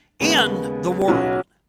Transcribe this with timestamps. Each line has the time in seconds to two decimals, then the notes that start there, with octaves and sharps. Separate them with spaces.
0.20 D#2 C#3 G#3 B3
1.08 B1 B2 F#3 C#4 F#4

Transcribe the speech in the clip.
in the world.